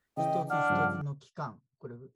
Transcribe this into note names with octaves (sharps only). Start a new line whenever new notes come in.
C#3 E3 D#5 G5
D4 F#5 F6
G2 C#3 F3